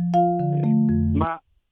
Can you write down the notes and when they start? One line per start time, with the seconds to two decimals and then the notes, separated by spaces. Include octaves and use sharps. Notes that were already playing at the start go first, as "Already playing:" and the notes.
Already playing: F3
0.14 F4 F5
0.40 D3
0.64 A3
0.89 F2